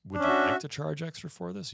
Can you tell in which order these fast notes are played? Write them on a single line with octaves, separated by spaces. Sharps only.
D4 C#4 E5 F#4